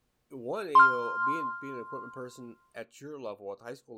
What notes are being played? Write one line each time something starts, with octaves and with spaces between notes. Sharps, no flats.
C6 F6